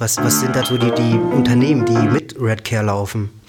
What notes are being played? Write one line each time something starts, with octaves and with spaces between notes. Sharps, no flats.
D2
G7
A#2
D#4
F3
B3
D3
F4
D2